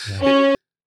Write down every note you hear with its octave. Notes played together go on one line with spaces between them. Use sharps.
C#4